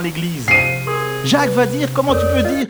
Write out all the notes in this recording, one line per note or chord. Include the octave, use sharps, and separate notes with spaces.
C3 F3 C7 D#7
G#4 A#4 C6 D#6
B4
F2 A4 A#4 C#5 D5
F4 D#5